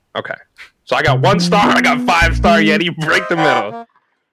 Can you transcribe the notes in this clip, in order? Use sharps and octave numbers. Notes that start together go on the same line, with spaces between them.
C3
F3
B3
A#1
G#3
C5 D#5 E5
E4 C5 D5 F#5 G5 D6
A#3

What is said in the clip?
Okay. So I got one star. I got five star. Yeti. Break the middle.